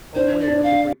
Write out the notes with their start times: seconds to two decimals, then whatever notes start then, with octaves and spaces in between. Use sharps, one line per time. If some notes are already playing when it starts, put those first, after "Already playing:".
0.15 D4 C5
0.40 D5
0.47 D4
0.63 F5